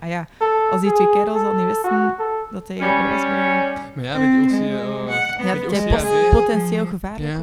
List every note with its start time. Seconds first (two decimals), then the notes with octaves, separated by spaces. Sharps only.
0.41 A4
0.86 G#4
1.35 A4
1.84 F#4
2.19 A4
2.80 G3 C#4
4.13 C4
4.51 G#3
5.09 F#5
5.40 B3
5.74 G#3
6.04 G#4
6.51 F3